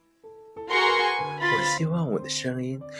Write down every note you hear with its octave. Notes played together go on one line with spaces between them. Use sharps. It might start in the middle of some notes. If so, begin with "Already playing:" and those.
F#4 G#4 A#4 A#5 C6 C#6
G#5
F4 B5 A6